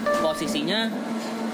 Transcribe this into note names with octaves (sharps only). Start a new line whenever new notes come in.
D5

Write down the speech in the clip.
posisinya